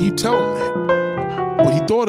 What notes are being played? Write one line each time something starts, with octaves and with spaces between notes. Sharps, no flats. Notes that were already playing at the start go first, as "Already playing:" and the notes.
Already playing: F#2 D3 F4
G#3 B4
B4
F3
C5
C#2 G4
F#4
C#3 E4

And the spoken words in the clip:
you tell him that. But he thought